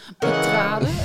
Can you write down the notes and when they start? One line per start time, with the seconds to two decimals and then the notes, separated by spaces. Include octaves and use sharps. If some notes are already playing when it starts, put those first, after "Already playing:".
0.22 C#3 E3 G#3 A4 A#4 C#5 D#5 F#5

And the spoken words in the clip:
betraden.